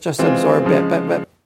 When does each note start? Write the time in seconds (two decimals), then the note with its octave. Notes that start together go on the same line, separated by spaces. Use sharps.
0.19 E3 G#3 C4 F4 G#4
0.64 C#3 F3 G#3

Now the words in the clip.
just absorb it, but but